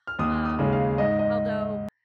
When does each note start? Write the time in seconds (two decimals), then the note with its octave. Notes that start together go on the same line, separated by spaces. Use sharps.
0.07 F6
0.19 D#2 D#6
0.45 D#6
0.59 C#3 G#3
0.73 F5
0.98 G#2 D#5
1.19 D#5